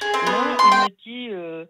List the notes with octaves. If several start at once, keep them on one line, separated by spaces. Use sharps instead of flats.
G#4
C4
B3
C6
G5